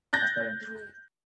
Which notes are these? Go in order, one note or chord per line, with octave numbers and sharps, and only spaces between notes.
F#6 G6 A6 A#6